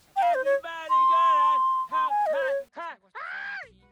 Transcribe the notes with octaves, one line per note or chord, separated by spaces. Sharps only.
G5
F5
C5
C#5
C6
C6
G#5
D#5
C#5
C5
C#5